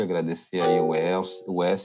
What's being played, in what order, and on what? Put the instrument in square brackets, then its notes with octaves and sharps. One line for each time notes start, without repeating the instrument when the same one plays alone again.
[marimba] F#4 A#4 C#5 F#5 G5 D6